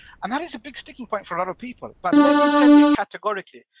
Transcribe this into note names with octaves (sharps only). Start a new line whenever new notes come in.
D4